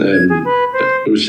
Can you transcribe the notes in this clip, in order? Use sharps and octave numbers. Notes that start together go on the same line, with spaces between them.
G#6
G#4
B4
C5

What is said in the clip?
Um, it was.